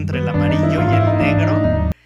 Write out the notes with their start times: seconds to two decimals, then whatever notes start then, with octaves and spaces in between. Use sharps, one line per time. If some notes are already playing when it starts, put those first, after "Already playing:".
Already playing: F#2 D#3 G3
0.13 B3
0.34 F#2 D#3 G3 D4
0.49 D#4
0.63 E4
0.78 G#2 E3 A3 F4
0.93 E4
1.07 D#4
1.20 G#2 E3 A3 D4
1.42 D#4
1.64 D#2 D3 F#3 B3 D#4